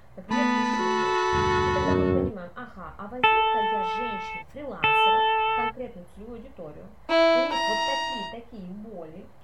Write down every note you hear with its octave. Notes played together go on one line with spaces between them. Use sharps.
A3 B3 A5 B5
F#4 A4
E1 D2 G2
F#2
A4
A4
E4
A#5